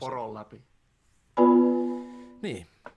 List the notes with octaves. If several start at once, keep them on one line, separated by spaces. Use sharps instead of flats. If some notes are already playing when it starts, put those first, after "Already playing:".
B3 F4 B4 D5 G#5 B5